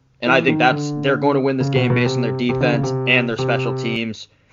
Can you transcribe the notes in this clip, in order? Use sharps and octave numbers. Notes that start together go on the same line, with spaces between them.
E3
D#3
D3
C#3
B2
B2
C3
C3
D3
C#3
C3
C3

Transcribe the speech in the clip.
and I think that's they're going to win this game based on their defense and their special teams.